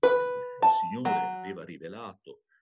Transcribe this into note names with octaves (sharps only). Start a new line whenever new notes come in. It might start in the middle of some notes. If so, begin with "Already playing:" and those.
B4
A5
F#3